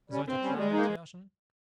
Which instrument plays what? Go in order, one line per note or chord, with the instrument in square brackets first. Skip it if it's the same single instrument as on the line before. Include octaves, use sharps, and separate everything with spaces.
[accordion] G3 C#4
[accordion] G2 [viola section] C4
[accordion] G3 C#4
[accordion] G3 [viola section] G#3
[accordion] A#3 D#4